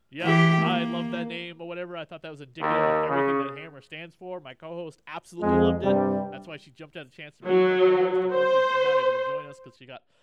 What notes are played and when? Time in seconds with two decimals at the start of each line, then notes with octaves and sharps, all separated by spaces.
0.22 E3 G4
0.62 A#3
2.61 D#2
3.10 C#3
5.41 F2 G#3
5.84 G2 C3 G3
7.45 F#3
8.33 C5